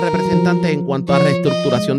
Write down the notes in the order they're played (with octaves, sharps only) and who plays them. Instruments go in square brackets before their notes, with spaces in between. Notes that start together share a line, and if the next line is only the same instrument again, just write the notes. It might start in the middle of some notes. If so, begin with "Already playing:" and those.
Already playing: [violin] A#4
[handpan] F#3
F#3
F3
[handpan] F3 [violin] C#5
[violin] D#5
[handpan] G#3